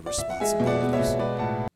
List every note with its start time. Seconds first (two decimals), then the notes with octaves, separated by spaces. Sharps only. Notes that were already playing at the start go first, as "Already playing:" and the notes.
0.06 D5
0.18 E5
0.30 F#5
0.40 G#3 E5 G#5
0.60 B2
0.66 D5 F#5
0.80 B3
0.93 C#5 E5
0.99 B2
1.19 G#3 B4 D5
1.38 A2 F#5 A5